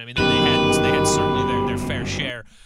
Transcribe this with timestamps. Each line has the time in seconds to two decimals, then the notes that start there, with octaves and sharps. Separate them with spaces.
0.18 G1 F#2 B2 D#3 G4 B4